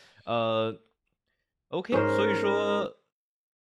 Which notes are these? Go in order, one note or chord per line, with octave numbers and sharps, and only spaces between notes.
G#2 C#4 A#4 C5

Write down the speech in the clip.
呃，OK，所以说